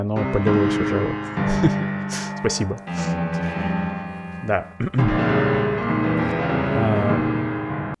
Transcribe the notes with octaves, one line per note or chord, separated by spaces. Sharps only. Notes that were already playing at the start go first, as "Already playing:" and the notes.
C2 C3
G#1 G#2
G1 G2
F2
E2
F2
E2
F2
F2
G2
F2
G#1 G#2
A#1 A#2
C#2 C#3
C2 C3
A#2
G#1 G#2
E2 E3
F2 F3
E2 E3
C#2 C#3
C2 C3
C#3
C3
A#2
G#1 G#2
G1